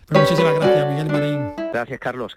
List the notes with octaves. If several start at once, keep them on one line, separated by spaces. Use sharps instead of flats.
C#4 G4 B4 C#5
B4
C#4 F#4 A4 D5
D4
A4
E4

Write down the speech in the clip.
Pues muchísimas gracias, Miguel Marín. Gracias, Carlos.